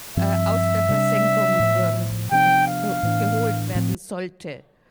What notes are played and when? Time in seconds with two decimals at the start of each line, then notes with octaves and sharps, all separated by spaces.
0.17 G2 F3 C4 E5
0.88 C3 G3 B3 D4
1.60 A2 F3 B3
2.31 C3 F3 B3 D4 G5
2.67 F5
3.03 A2 E3 B3 D4
3.75 A2 F3 C4